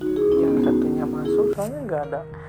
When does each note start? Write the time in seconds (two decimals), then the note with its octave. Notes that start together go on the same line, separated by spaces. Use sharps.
0.01 D#4 F#4
0.16 E4 G#4
0.32 C#4 E4
0.48 B3 D#4
0.63 D#4 F#4
1.25 E4 G#4